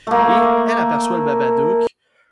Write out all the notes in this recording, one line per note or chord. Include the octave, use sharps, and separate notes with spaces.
A3 A#3